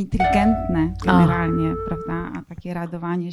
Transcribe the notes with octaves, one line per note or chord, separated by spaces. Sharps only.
G#1 F2 D5 E5 F#5
A4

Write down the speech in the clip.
inteligentne generalnie, prawda? A takie radowanie